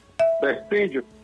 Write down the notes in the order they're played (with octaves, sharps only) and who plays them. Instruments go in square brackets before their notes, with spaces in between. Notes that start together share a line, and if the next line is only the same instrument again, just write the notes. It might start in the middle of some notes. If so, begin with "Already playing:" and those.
[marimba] E5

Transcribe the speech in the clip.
defende